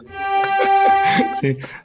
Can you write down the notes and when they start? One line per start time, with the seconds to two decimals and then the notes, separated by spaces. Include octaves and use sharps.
0.13 G4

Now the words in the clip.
Sim,